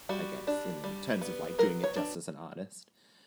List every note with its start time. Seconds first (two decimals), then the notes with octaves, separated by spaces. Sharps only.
0.09 G3 F#4
0.47 D4
0.84 G3
1.22 B3
1.59 F#3 A#4
1.84 C#5
1.96 D4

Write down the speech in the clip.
I guess in terms of like doing it just as an artist,